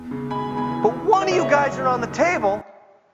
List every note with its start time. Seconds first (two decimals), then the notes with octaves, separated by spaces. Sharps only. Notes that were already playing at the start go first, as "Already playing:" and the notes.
Already playing: E2
0.11 C#3
0.31 G#3 G#5 B5
0.51 E2
0.57 G#5 B5
0.71 E3
0.90 E3
1.11 G#3
1.21 D#5 F#5
1.31 C#3 C#5 E5
1.41 E5 G#5
1.51 D#2 D#5 F#5
1.71 F#3
1.91 D#2
2.11 D#2
2.31 G#2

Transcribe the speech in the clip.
but one of you guys are on the table.